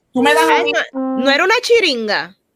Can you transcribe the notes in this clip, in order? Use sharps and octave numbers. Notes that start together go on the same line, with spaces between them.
A#4
C4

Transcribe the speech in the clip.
Tú me das a mí... no, era una chiringa.